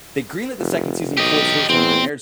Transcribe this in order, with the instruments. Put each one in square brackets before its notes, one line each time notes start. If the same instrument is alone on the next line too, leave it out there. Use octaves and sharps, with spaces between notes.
[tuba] F1
[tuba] B1 [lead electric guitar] G4 D#5
[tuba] E2 [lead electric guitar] C4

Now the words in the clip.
They greenlit the second season before this first one even aired.